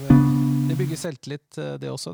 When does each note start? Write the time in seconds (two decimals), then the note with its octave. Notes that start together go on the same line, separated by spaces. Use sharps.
0.10 C#3 B3 D4